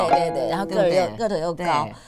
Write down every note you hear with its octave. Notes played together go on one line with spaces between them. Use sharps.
E3 F5 G#5